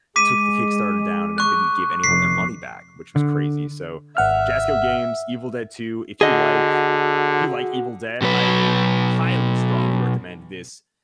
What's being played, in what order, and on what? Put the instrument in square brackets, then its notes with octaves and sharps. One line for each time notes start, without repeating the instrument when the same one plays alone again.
[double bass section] G#3 [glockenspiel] D6 B6 D#7
[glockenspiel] C#6 F#6
[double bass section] F1 [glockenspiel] B6 C7
[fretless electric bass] D3
[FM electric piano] G#1 F#5 F6 [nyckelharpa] E5
[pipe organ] D3 [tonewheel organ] F#4 [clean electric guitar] G#4 D#5
[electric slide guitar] B2 F#3 B4